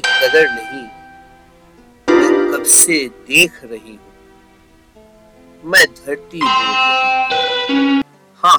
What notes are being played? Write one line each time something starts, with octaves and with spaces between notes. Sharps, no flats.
G5
D4 D#4 F4 G4 A#4 B4
G5 C6
B4
C#4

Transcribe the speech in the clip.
कदर नहीं। मैं कब से देख रही हूँ। मैं धरती बोल रही हूँ। हाँ